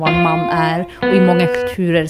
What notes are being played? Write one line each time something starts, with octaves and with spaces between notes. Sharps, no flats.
F4
B3